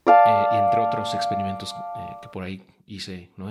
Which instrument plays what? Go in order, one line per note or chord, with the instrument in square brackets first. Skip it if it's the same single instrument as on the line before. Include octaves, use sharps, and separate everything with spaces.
[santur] D5 F5 A5